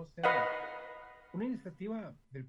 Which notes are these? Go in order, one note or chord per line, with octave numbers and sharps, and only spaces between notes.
B4 D#5 F5 F#5